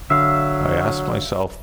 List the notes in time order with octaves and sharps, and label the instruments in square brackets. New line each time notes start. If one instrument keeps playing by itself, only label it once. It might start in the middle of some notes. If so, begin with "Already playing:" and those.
[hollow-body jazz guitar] D3 [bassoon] F#3 [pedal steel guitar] E5 F5